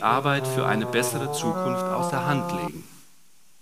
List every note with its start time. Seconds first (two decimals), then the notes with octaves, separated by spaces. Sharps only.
0.08 C#3
0.23 C#3
0.37 C3
0.80 B2
0.95 B2
1.10 A#2
1.25 D3
1.39 E3
1.53 F#3
1.97 F3
2.12 F3